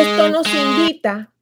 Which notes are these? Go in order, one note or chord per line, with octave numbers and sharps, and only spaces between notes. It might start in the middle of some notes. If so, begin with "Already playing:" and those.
Already playing: G#3
G#3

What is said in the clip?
esto nos invita